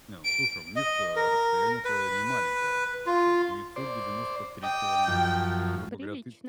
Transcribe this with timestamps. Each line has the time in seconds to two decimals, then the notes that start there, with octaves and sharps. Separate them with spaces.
0.25 D7
0.76 D#5
1.16 A#4
1.85 B4
3.06 F4
3.76 C5 D5
4.63 D#5 G5 D6
5.08 F#2 F3